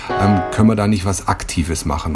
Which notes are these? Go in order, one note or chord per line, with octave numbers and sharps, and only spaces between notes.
F#2 D#3 F#4 G#4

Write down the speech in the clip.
ähm, können wir da nicht was Aktives machen.